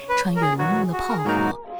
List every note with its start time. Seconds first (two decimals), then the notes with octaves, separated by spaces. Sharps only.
0.09 B4
0.36 A#4
0.42 G#4
0.59 E2 B2 F#3 F#4
0.93 F#4
1.09 A#4
1.18 G#4
1.25 G#2 F#3 A#3 D#4 F#4 A#4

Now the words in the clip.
穿越隆隆的炮火，